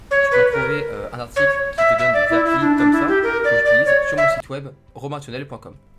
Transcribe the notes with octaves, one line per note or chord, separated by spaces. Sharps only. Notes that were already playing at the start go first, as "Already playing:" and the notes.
C#5
B4
A#4
C#5
E5
E5
D5
E4
E4
D4
D4
E4
G4
A#4
D5
D5
C#5
E5